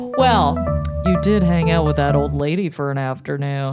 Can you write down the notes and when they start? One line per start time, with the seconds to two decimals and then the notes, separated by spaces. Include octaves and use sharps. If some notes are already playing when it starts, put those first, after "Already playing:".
Already playing: B3
0.14 D5
0.19 E2 B4
0.56 E5
0.67 D2 D5
1.06 E5
1.15 D2 D5
1.62 D2 A4
1.86 D5
2.09 D2 E5